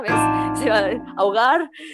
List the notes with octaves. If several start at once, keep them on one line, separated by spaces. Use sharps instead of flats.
A1 F3 C4 D4 D#4 F#5 G#6